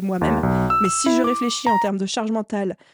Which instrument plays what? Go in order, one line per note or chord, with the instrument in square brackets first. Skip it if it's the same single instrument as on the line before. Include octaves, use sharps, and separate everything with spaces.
[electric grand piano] D#2
B1
E6
E6
E4
D6
A#5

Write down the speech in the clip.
moi-même. Mais si je réfléchis en termes de charge mentale,